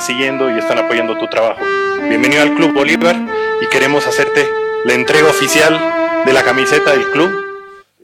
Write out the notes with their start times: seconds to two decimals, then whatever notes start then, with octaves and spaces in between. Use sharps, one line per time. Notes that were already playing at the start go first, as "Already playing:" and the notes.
Already playing: F4
0.28 E4
1.59 G4
2.02 D4
2.89 A#3
3.33 A4
5.08 G4
5.51 E4
6.38 G4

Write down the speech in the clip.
siguiendo y están apoyando tu trabajo. Bienvenido al Club Bolívar y queremos hacerte la entrega oficial de la camiseta del club,